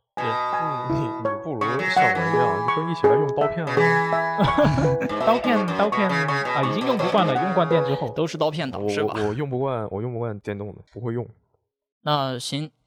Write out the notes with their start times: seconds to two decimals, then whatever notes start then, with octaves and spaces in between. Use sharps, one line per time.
0.17 B2 G#5
0.53 G#5
0.90 E4
1.25 C#5
1.61 C#3 C#6
1.79 F#3
1.97 F#3 F#5
2.15 E3
2.34 G#4
2.68 C#6
3.04 G#4
3.41 E5
3.67 C#3
3.77 E3 G#4
4.13 E5
4.48 C#6
4.84 B4
5.09 G#2
5.20 B2 E5
5.44 G#2
5.56 C#6
5.68 F#2
5.92 B2 C#6
6.09 C#3
6.28 C#3 C#6
6.45 B2
6.63 G#2 C#6
6.81 B2
6.99 B2 C#5
7.12 F#2
7.18 G#2
7.35 C#3 F#5
7.71 B4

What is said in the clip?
对，嗯，你你不如像我一样，就跟一起来用刀片 了。刀片刀片啊，已经用不惯了，用惯电之后都是刀片党，是吧？我用不惯，我用不惯电动的，不会用。那行。